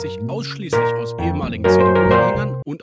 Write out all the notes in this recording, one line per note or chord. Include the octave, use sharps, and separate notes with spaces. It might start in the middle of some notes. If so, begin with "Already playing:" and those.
Already playing: F#2 A#4
C#3
A#2 A#4
F2
F2
F#2 A#4
C5
A#4
A2
A#2 C5
C3